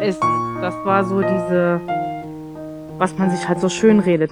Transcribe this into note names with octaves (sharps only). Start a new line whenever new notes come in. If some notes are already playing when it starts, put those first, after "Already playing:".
Already playing: D#4
A#2 C#6
D#4
A#2
F3 D#5
F3
D#3 F5
D#3
D#4
D#3
F3 G5
F3
F3